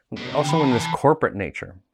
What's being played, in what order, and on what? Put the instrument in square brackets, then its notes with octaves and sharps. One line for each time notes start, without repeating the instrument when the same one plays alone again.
[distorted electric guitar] B2
C3
[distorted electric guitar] D3 [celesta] G5
[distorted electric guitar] E3 [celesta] B5
[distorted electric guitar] C3 [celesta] A5
[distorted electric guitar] E3 [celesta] A5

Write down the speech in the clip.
also in this corporate nature.